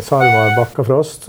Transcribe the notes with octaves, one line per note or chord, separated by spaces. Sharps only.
F#5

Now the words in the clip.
SalMar, Bakkafrost